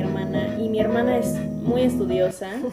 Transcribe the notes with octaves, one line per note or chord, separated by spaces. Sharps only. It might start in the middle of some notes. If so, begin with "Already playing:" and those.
Already playing: F#2 D#3 G#3 B3 E5
A2 G#3 B3 D#5
B2 G#3 B3 D#5
B4
C#5
D#5
E2 D#3 G#3
E2 B2 F#3 A3
D#3 F#3 E5